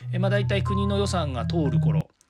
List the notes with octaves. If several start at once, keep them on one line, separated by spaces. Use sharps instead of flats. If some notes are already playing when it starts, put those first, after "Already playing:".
B2
F2
C6
E3
D#3